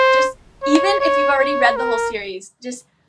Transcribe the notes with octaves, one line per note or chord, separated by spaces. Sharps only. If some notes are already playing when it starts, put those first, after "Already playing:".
Already playing: C5
C#5
C#5
C#5
A#4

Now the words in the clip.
Just even if you've already read the whole series, just